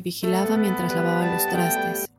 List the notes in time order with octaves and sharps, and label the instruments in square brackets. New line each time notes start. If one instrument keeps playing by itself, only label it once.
[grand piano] A3 [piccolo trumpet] A4
[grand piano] B3
[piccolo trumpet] B4
[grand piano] B3
[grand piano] G3 [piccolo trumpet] B4
[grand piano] G3 [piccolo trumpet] A5
[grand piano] B3
[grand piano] A3 [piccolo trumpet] G5
[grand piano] G3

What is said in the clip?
vigilaba mientras lavaba los trastes,